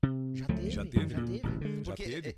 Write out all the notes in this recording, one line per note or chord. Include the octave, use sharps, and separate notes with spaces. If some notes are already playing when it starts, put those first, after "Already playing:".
C3
C#2 F3 F#3 A3
F#2 D#3 F3 G3
D2 A#2
D1 A1 B2
D3 G#3